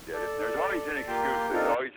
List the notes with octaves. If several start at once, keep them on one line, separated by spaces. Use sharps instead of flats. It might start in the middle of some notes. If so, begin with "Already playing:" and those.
A4 D5
A#3 F4 G4 G5 C6
C4 D4 D#4 F4 A4 A#4